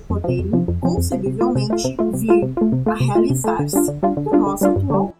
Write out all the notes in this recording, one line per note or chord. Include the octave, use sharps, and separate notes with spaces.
F2
C3 F3
F2
C3 F3
F2
C3 F3
F2
C3 F3
C3
A3 F4
C3
A3 F4
C3
A3 F4
C3
A3 F4
C3
A3 F4
C3
A3 F4
C3
A3 F4
C3
A3 F4
D3
G3 D4 F4
D3
G3 D4 F4
D3
G3 D4 F4
D3
G3 D4 F4
G2
D3 G3